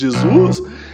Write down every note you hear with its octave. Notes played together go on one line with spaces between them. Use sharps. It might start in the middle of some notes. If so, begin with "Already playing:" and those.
B1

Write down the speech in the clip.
Jesus,